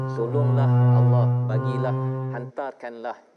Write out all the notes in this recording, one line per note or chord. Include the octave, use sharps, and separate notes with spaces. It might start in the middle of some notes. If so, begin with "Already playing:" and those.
Already playing: C3
B2
C3